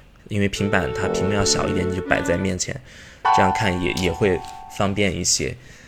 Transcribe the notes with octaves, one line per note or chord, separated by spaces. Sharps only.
F#4 A4
F1
D2
C#4 D4 B4
F#5 G5 A5 B5 C#6 F#6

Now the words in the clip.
因为平板它屏幕要小一点，你就摆在面前，这样看也也会方便一些。